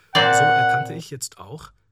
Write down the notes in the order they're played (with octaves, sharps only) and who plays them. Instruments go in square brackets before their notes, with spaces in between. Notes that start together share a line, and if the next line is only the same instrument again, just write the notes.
[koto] A#2 C4 D5 [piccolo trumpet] F#5